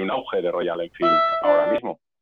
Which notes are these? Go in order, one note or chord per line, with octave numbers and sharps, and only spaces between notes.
E5
D4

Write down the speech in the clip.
un auge de Royal Enfield ahora mismo.